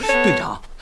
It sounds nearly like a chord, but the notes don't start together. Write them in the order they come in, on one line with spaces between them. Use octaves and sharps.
A4 C#5 B3